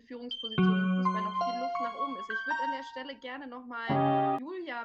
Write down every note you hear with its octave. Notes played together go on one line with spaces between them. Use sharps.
G7
F#3
C6
F5
C#6
G6
A#5
C#3 C#4 G4 D#5